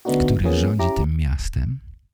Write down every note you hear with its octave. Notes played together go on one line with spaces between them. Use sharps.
D3 A3 B3 D4 D#4 F#4
F3 A#3 B3 C#4 G#4
C#4 E4 G4 A#5 D6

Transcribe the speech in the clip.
który rządzi tym miastem.